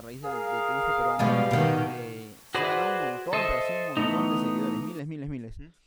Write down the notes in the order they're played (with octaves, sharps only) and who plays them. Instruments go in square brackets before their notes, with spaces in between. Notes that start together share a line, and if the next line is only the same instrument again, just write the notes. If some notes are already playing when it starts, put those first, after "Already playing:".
[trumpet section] G#4 A#4 F5
[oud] B2 F3 G#3 [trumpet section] G3 F5
[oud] B2 D#3
[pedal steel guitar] F#4 G#4 B4 C5 D5
A4 C5 D#5 E5
E3 A3 B3 D#4